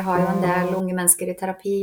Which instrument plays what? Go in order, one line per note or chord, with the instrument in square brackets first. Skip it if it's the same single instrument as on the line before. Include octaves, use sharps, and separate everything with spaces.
[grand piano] F3
F3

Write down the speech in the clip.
Jeg har jo en del unge mennesker i terapi.